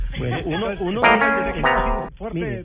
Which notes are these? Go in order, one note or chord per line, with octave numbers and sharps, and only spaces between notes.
A2 E3 A#3 A#4 D#5 F5
C#4
C3 B3 A#5